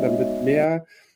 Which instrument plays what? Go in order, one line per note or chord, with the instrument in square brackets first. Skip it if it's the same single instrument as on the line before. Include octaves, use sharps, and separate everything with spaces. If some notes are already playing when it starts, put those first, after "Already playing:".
Already playing: [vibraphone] G#3 B3 D#4 F#4 C#5 D#5 E5